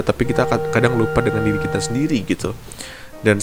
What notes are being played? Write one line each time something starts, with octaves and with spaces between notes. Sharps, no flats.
D#3 A#4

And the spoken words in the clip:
tapi kita kadang lupa dengan diri kita sendiri gitu. Dan